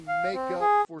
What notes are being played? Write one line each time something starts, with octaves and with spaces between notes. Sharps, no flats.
F5
C4
G#4